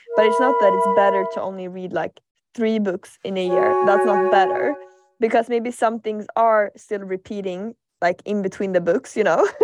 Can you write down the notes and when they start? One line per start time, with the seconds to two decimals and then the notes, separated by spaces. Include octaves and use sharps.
0.08 A#4 E5 B5
3.45 F#4 C#5 G#5